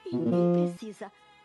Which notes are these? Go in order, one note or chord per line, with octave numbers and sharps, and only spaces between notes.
B2
E3
A#2
F3